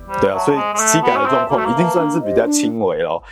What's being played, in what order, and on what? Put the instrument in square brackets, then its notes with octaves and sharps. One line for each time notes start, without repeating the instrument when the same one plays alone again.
[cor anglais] G3 [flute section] C5
[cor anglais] F#3 [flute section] E5 A5
[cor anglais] G#3 [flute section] C5
[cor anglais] G#3
[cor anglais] A3 [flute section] E5 A5
[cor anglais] B3 [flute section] F#4
[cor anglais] C#4
[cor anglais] C4 [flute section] B4 E5 A5
[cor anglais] A#3 [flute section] F#4
[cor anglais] A3
A#3
[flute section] B4 E5 A5
D4
G4 C5 D#5
D4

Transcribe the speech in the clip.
对啊，所以机改的状况已经算是比较轻微了。